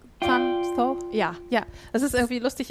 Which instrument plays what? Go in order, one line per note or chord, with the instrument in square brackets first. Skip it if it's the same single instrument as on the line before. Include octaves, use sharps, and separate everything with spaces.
[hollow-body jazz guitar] F4 [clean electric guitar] D5 G5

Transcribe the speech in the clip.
Thun, Tho? ja, Ja, das ist irgendwie lustig.